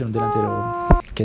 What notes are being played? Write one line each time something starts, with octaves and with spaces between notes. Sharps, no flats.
G#4
F4